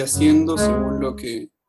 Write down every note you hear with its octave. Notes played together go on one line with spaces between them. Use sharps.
F#2 C#3
C#2 C#3 G#3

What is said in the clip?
haciendo según lo que,